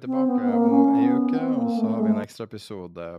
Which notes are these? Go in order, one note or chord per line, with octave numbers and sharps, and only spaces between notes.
C4
B3
B3
A#3
C#4
B3
C4
A#3
A3
G#3